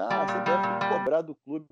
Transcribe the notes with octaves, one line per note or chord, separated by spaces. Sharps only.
G3
A#2
G3
A#2
G3